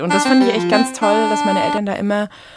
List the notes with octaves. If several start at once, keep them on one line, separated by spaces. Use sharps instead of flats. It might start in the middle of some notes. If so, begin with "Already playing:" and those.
D4
C4
G3
F3
C4
D4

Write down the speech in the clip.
Und das fand ich echt ganz toll, dass meine Eltern da immer